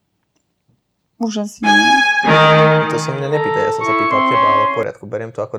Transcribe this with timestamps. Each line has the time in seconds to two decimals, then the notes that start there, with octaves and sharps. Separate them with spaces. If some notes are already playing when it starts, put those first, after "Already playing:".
1.64 G#5
2.26 D#3
3.33 A4 A#5
3.81 E4 C#6
4.11 C4 C6
4.32 C#4